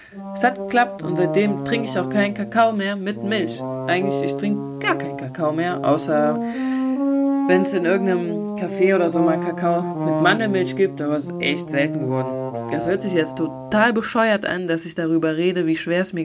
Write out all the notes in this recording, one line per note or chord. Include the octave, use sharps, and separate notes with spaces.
G3
G3
D#3
C#3
C3
A#2
A#2
C3
C#3
C#3
C3
C#3
A#3
C4
C#4
A#3
G#3
G3
F3
F3
D#3
C3
C#3
F3
D#3
C3
A#2
C3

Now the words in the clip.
Es hat geklappt und seitdem trinke ich auch keinen Kakao mehr mit Milch. Eigentlich, ich trinke gar keinen Kakao mehr, außer wenn es in irgendeinem Café oder so mal Kakao mit Mandelmilch gibt, aber es ist echt selten geworden. Das hört sich jetzt total bescheuert an, dass ich darüber rede, wie schwer es mir